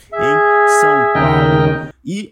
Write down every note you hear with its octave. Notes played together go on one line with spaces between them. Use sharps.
G#4 E5
D#2 C#3 A#4 D#5 G5